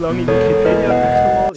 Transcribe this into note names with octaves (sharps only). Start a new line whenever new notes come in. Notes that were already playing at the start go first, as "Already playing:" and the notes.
B2
E1 A4 C#5
E1
E2 B4 D#5
B2
D#5 F#5
E1
D#5 F#5
E1